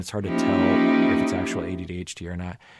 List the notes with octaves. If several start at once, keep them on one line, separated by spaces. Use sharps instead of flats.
F3 A#3 C#4 D#4 E4 G4